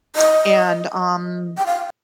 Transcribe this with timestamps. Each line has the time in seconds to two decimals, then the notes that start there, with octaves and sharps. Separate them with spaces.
0.16 D#5
1.58 G5
1.66 F5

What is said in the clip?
and um,